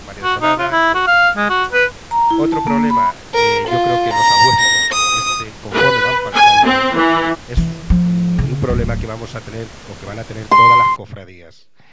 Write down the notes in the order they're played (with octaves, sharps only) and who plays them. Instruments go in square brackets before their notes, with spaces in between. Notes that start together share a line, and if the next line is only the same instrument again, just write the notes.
[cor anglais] F#4
D#4
F4
E4
F#4
F5
G#3
F#4
B4
[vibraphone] A#5
E4
A5
A#3
B5
[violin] A#4
F4
A#5
A#6
D#6
[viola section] B4
G#5
C4
E3
[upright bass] E3
F3
C#3
D1
[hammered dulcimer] C6